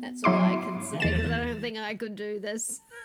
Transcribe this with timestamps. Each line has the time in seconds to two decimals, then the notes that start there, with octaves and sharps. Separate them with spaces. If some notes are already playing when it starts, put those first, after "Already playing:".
0.24 F#3 E4 C6 D6
1.00 E2 A6 E7